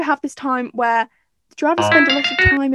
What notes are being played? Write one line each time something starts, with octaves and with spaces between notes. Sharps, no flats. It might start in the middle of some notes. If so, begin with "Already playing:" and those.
G#2
E4
F5
F5
F#4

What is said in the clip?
have this time where the drivers spend a lot of time